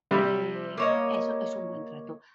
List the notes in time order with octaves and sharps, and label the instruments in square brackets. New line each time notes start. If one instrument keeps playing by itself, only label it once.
[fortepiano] C3 G3
[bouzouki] A#3 C#5 D#5